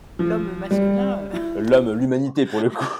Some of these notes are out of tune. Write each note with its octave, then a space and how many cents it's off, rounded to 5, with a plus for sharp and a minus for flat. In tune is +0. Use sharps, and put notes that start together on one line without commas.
F3 -25
G3 +15
E4 +25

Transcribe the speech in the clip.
l'homme masculin. Euh. L'homme, l'humanité pour le coup.